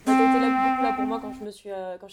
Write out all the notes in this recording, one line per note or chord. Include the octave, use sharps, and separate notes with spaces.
C4